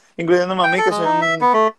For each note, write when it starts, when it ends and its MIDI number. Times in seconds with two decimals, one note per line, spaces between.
0.63 0.74 79
0.78 0.88 69
0.91 1.05 56
1.05 1.21 63
1.21 1.35 76
1.41 1.53 59
1.53 1.68 57